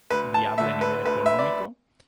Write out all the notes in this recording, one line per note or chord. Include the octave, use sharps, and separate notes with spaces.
D2 B4
A5
D3 A3 E5
B4
D2 B4
E5
D5